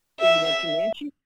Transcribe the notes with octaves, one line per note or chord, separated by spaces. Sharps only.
E5